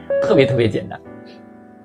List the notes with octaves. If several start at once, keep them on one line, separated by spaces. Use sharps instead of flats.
C#5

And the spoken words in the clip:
特别特别简单。